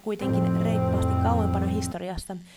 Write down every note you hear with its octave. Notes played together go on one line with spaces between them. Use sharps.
F1 F2 A2 C4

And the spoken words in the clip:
kuitenkin reippaasti kauempana historiasta,